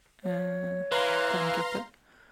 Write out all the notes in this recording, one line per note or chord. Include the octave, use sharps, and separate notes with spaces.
C#5
E3 B4 F5 A#5 C6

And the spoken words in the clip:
eh, den gruppen.